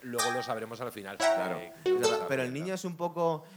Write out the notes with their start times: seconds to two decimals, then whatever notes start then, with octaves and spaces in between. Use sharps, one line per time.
0.18 G5 G#5 D6 D#6 G6 A#6
1.20 E4 C#5 E5 F#5 G5 A#5
1.86 F#4
2.03 A4 E6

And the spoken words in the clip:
Luego lo sabremos al final. Claro. pero el niño es un poco.